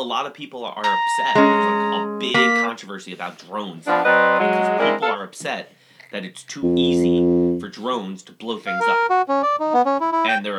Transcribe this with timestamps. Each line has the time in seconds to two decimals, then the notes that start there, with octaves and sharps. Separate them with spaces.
0.84 A#5
1.35 G#3 C#4
2.34 A#3 B6
3.87 F3 B3 D4
4.05 F#3 C4 B4 C5 D5 D#5
4.40 F#3 G#3
4.79 G#3 C4 D4 E4 A#4
5.02 A4 F5
6.63 F2
8.67 F5
8.80 A#4
9.10 F#4
9.29 C#4
9.43 D5
9.60 D#4
9.74 B3
9.86 C#4
10.00 E4
10.12 E4
10.29 G5